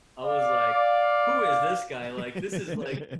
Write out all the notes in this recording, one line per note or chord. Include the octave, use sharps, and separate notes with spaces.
D5 F5